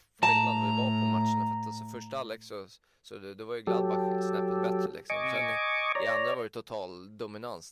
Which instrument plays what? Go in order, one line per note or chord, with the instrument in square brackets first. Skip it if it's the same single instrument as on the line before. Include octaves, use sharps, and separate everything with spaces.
[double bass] A2 [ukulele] A5 [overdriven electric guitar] A#5
[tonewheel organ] F#3 G4 A4
D#5 G#5 C#6 D6
C#5 D5 A#5